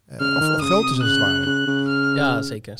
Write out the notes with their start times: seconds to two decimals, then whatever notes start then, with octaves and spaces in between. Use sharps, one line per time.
0.20 C#3 F6
0.40 D#3
0.62 C#3 D#6
0.83 C3
1.03 C#3 F#6
1.25 C#3
1.46 C#3 F#6
1.67 C#3
1.88 F6